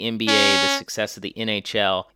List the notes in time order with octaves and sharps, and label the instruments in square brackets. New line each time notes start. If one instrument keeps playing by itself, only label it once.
[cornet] C#4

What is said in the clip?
NBA, the success of the NHL,